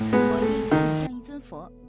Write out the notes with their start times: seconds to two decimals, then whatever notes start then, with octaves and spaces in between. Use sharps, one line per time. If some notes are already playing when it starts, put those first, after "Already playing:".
Already playing: A2
0.13 G#3 B3
0.42 A3
0.72 D#3